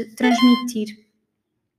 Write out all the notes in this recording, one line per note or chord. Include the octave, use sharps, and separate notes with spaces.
A4
F5
C6